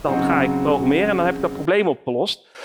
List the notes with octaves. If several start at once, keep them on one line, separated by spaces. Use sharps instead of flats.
C#3 F#3 C4 D#4 F#4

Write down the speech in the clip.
Dan ga ik programmeren en dan heb ik dat probleem opgelost.